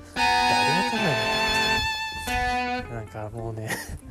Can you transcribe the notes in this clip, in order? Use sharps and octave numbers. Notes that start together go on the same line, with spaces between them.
B3 G#5 A#5
C3 A3 A5
B3